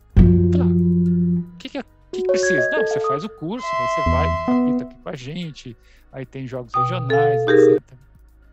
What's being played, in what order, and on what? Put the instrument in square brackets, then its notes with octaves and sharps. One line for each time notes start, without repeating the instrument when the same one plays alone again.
[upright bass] F#2 F3
[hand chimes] F#4
C#5
G#6
D#5
A4
F5
D#6
[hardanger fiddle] E5 C6
[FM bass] E2
B3
[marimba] B2 G5 D#6
A4 F5
D#4 G4 G#4 A#4